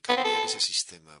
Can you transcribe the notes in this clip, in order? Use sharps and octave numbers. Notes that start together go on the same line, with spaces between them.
B3
C4
A4